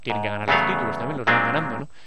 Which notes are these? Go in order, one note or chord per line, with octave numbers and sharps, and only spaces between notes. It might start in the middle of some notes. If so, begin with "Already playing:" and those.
G#2
E2 C#3 F#3 A3 B3 F5
A#2 F#3 G#3 C4 D4